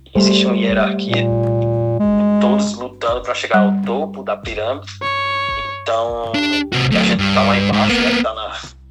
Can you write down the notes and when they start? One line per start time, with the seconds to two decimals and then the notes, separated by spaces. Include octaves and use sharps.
0.15 G3 A3 C5
1.10 A#2
1.99 G#3
3.54 G3
5.02 C#5
6.34 D4 A5
6.73 C3 F#4
6.92 F#3 A3
7.19 G2
7.73 G#2
7.89 A#3 B3